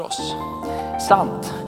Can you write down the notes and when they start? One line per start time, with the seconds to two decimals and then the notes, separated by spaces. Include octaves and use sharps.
0.11 G5
0.18 D#2 D#3 A#3 A5
0.30 A5
0.40 C6
0.52 C6
0.63 D#2 D#3 A#3 F5
0.78 G5
0.94 G5
1.07 F1 F2 D3 G3 C4 A5